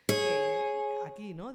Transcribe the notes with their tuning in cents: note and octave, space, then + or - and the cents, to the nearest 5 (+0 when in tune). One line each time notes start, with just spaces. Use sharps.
G#4 +10 C#5 -15